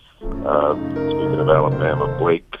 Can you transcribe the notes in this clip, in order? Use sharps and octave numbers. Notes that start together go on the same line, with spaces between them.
F#2 F3 A3
F#2 C#3 A3 D#4
A#4
C#2 C3 F#3 A3
F1 D#2 D#3 A#3 C5
A4